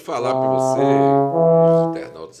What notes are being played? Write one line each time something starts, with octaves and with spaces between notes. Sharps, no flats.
C3
C#3
E3